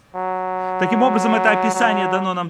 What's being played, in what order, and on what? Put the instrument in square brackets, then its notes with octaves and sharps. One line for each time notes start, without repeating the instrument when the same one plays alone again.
[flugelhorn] F#3
F#3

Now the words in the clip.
Таким образом, это описание дано нам